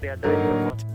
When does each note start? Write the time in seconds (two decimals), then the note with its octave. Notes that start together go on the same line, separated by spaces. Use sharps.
0.24 D3 F#3 A#3 D#4 A#4